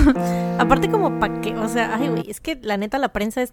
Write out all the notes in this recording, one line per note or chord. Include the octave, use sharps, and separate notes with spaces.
F3 A#3
E3
E3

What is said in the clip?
Aparte, como para qué, o sea, ay, güey, es que la neta la prensa es